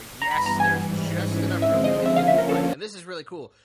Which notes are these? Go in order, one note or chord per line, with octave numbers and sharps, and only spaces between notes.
A#5
G2 E3 G3 B3 B5
A#5
G#5
G#2 E3 G3
G#2 E3 G#3 C#4 E4
D3 F3 G#3 C4 E5
D#5
D3 F3 A#3 C#4 F4 E5
F5
E5
A#4
A4